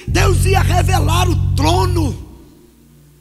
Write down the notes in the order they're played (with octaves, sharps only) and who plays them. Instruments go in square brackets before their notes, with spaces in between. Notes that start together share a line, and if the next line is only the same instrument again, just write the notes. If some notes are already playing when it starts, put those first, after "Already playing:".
[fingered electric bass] F#1 B1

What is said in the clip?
Deus ia revelar o trono